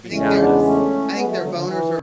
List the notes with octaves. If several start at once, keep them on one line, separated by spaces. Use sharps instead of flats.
E2 C#3 G#3 A3 C#4
B3 D4
A3 C#4
G#3 B3
F#3 A3
D3 F#3
D3
E3